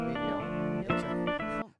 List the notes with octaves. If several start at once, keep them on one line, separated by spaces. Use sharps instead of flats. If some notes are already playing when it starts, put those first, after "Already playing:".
Already playing: E3 A#3
D4 D5
D3 F3 A3 D4
F3 A#3 D4 E4 E5
E4 E5
D4 D5
E3 A3 D4 E4 E5